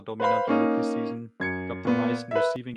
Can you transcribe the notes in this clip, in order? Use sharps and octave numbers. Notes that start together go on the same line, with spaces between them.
B4 C5 F5 B5
A#3 C#4 D#4
F#2 G#6 C#7
A#2 B3
B4 E5